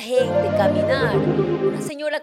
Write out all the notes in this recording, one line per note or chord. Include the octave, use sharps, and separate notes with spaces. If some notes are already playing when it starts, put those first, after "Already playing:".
G2 D#3 A#3 D4 F4 C5
D5
D#5
D5
D#5
D#2 D3 G#3 C4 C5
A#4
G4
F4
G4
F4
G4